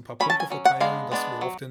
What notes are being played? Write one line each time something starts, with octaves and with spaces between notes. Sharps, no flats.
F#3 C#4 B5
A5
G#5
F#3 C#4
F#5
G#3 B3 D4 F5
G#3 B3 D4
F#3